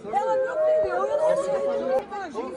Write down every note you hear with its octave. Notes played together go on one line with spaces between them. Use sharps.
C5
D#5
B4
C5
C#5
D5
D#5
C#5
C#5
C5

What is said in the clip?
Ela me ofendeu, eu não aceito.